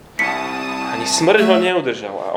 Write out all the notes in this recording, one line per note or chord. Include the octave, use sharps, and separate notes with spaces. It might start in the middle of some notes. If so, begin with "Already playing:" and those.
C2 E4 A5 D#6 B6 C#7
A3 E5